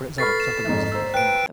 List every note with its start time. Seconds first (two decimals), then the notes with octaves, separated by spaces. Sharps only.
0.18 A4 B4 B5 C#6 F6 A6 B6 C7
0.40 E7
0.68 F2 G#2
0.92 C5 A#5 E6
1.14 B4 G5 F#6 D7